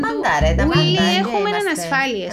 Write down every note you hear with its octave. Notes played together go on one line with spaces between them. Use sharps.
C2
D#3
G3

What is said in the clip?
Πάντα, ρε, τα Όλοι πάντα, ε, έχουμε είμαστε ανασφάλειες.